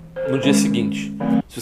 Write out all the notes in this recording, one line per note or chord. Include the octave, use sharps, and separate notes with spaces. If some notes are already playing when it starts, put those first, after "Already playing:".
Already playing: E3
C5
A4
C5
D#3 G#3 C#4
D#3 F#3 A3 C4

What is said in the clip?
no dia seguinte. Se